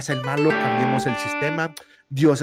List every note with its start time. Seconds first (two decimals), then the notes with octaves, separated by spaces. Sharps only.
0.11 D5
0.24 B4
0.37 A4
0.50 A2 A3 D4 G4
1.08 D4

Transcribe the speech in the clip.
es el malo, cambiemos el sistema, Dios